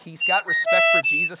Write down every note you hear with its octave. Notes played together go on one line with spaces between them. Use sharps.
F7
A#6
E5
E7